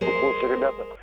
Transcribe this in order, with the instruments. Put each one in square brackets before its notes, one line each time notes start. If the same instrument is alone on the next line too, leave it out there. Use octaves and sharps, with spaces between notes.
[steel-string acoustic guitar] G#3 A#4 C5